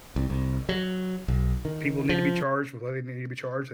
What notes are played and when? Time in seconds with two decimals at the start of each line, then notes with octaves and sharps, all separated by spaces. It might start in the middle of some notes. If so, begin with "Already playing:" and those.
0.16 C2
0.30 C2
0.69 F#3
1.28 B1
1.65 D#3
2.09 F3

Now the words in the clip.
uh, people need to be charged with what they need to be charged.